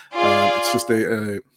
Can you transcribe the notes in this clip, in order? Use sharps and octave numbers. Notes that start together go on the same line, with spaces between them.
F4 G#4 D5 F5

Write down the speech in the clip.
Uh, it's just a, a,